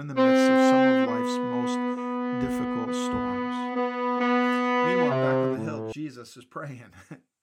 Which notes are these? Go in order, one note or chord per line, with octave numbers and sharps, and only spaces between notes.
C4
B3
B3
B3
B3
B3
C3
A2